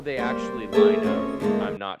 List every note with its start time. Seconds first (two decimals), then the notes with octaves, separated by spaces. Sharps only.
0.17 G3 A#3 C5
0.73 A3 A#3 G#4 A4 B4 E5
1.03 D2 C4 C#4 C5 C#5
1.40 E2 D3 E3 G#3 A#3